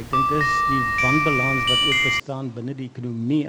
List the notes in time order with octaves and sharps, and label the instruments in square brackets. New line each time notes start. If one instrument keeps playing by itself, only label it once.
[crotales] D6
A#6
D7
F#7
C7